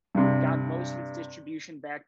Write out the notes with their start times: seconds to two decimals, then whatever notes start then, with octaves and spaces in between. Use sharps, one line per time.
0.15 G2 C3